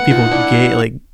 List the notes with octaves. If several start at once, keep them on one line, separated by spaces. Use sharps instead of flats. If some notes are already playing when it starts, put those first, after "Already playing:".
Already playing: A3 B3 F#5
D#4 F4
D4 E4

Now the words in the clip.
people gay like